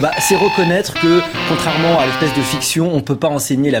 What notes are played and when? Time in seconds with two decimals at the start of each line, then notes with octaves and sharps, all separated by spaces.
0.13 G#5 A5
0.96 E4
1.34 B1 F3
1.68 D#3 F3
1.99 C3